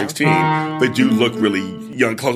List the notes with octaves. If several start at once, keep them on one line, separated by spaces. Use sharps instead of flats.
D#3
A3
A3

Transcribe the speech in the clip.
sixteen. They do look really young, close.